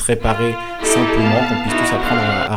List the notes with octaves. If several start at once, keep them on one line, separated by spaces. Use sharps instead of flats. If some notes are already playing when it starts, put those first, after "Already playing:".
F4
D#4 E4 G4 A4
B3 F5 A5
D#4 E4 F#4
D3 C4 F5 F#5